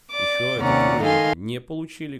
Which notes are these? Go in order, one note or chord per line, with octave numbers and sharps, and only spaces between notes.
D5 D6
D#2 C3 C#4 D5 F#5 A#5
D#3 D#4 A4 F5 G#5 C6